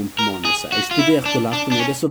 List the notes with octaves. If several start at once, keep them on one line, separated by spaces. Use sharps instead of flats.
A#4
G#4
F#4
F4
E4
D4
D4
D4
C#4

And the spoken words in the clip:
om på manuset, jeg studerte og lærte meg det som